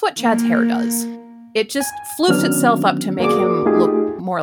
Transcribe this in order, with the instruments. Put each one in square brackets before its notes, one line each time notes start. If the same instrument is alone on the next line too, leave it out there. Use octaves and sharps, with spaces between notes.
[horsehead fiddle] A#3
[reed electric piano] G#5
D#3 F#3 B3 C#4 D4 F6
A#3 F#4 G#4 D5 D6
A3 D#4 F4 G4 G#4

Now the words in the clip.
what Chad's hair does. It just floofs itself up to make him look more